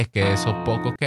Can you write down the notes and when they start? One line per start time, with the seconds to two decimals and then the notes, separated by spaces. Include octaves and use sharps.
0.21 B1 F2 F3 D#4 F#4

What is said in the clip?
es que esos pocos que